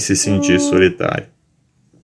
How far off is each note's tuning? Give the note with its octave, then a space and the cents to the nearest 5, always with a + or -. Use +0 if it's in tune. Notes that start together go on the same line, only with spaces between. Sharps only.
D4 -40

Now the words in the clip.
se sentir solitário.